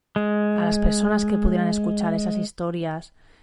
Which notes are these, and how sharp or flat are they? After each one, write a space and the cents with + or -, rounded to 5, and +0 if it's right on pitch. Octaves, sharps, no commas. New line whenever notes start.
G#3 +10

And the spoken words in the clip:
a las personas que pudieran escuchar esas historias,